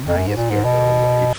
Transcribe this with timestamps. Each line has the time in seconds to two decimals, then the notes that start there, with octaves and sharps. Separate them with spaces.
0.08 F2
0.18 F#2
0.27 G#2
0.37 A#2
0.50 G#2
0.64 B2